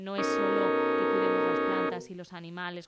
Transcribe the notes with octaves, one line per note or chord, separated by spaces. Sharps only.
B2 C#4 D#4 A4 A#4